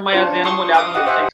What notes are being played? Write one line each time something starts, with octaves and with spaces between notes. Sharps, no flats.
D4 F4 C5
C6 C#6 D#6
F5 D6 D#6
G4 D#5 F#5 D#6
C5 E5 F#5 G#5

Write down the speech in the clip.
maisena molhada no leite. É isso